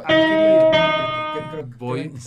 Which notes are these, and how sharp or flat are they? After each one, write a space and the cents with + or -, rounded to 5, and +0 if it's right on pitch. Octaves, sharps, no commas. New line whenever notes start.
D#4 +35
D#4 -15